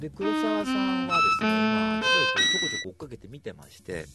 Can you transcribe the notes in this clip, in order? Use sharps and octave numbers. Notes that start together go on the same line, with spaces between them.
D#4
C4
E6
A3
C5
B6